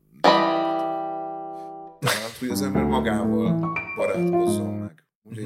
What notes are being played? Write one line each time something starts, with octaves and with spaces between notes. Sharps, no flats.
E3 G3 D#5 B5
G2
D2
A2
A2
E3
C#6
D7
C#5
F3
F4
G#2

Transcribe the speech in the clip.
Détpapitól. Tehát, hogy az ember magával barátkozzon meg, ugye uh-huh.